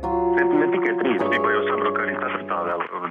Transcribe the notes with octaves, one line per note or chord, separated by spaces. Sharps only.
F#3 F4
G2 G#4 C#5 E5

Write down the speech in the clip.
Ne, ne tikai trīs, būtībā jau sabruka arī ceturtā vēl